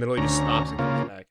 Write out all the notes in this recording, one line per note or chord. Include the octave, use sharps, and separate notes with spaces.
D2 C#4 A#5
C#3 A#3 F4